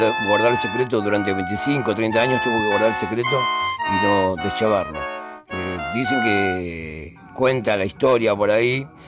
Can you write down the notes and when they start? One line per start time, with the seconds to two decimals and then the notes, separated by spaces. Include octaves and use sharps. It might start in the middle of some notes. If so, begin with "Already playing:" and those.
Already playing: A3 C4 F4 A5
0.42 A3 D#4 F#4
0.98 A#3 D#4 F#4 F#5
1.55 A3 D#4 F#4
2.11 A3 C4 F4 A5
2.67 C4 F#4
3.23 A3 D#4 F#4 C6
3.79 A3 D#4 F#4 A#5
4.35 C4 D#4 F#4 F#5
4.64 D#5
4.92 A3 D#4 F#4 C#5
5.48 A3 C4 D#4 F#4 C#5
5.76 F5
6.04 A3 C4 F4 F#5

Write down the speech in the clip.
guardar el secreto durante 25, 30 años, tuvo que guardar el secreto y no deschavarlo. Eh, dicen que cuenta la historia por ahí